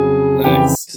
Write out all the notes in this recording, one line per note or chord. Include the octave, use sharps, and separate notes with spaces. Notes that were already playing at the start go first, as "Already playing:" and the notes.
Already playing: F2 C#3 F#3 G#4 G#5
F2 C#3 E3 G4 G5